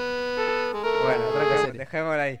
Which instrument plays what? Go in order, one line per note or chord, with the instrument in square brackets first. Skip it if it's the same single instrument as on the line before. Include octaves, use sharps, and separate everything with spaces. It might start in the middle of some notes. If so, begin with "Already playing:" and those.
Already playing: [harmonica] B3
[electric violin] A4
[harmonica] G#3
[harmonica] A3 [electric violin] A#4
[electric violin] G#4